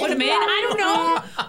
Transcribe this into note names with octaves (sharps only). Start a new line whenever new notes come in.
G#4
E4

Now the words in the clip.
Put him in. I don't know.